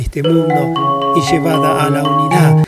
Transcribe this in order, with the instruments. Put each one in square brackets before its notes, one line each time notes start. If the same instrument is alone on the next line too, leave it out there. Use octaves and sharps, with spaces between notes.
[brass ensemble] E3 [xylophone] B4
[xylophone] F#5
[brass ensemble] C#3 [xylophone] C#6
[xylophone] C#6
[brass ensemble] C#3 [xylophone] F#5
[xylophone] C#6
[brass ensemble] C#3 [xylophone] E6
[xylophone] C#6
[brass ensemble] D#3 [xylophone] G#5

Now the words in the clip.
este mundo y llevada a la unidad